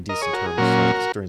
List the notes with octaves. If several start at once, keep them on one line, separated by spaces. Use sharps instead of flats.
A#4 D#5
G#4 C#5
F#4 A#4
G#4
A#2 F#3 C#4 F#4 A#4